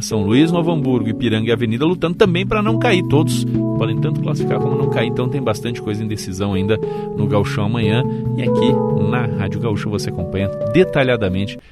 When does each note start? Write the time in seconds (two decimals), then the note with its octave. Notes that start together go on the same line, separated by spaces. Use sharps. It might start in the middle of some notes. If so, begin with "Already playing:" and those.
Already playing: G#3
0.11 D3 A4
0.21 G#4
0.32 G#3 F#4
0.53 D3 C#4
0.68 B3
0.75 G#3
0.82 C#4
0.96 C#3 D4
1.18 G#3
1.40 C#3
1.61 G#3
1.82 B2
2.04 G#3
2.26 B2
2.47 G#3
2.68 B2 E4
2.89 A3
3.11 B2
3.33 A3
3.54 A3 E4
3.76 D3
3.97 D3
4.18 F#3
4.40 A3 F#4
4.51 G#4
4.61 B2 A4
4.71 A4
4.83 B2 G#4
5.04 F#3
5.25 A3
5.47 B2
5.68 B2 F#4
5.90 F#3
6.11 G#3
6.33 C#3
6.54 C#3 A4
6.69 A4
6.76 E3
6.83 G#4
6.96 G#3
7.18 C#3
7.39 C#3
7.61 E3
7.83 B2 A4
8.04 A3
8.25 B2
8.46 A3 B4
8.57 A4
8.68 A3 G#4
8.90 D3
9.12 D3
9.32 F#3
9.54 D3
9.76 G#3
9.97 D3 F#4
10.18 G#3 D5
10.40 D3 D5
10.61 A3 D5
10.83 D3 B4
11.05 A3
11.25 C#3 B3